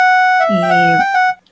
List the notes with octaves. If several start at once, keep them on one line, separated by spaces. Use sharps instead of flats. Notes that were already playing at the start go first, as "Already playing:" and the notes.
Already playing: F#5
E5
G5
F#5
G5
F#5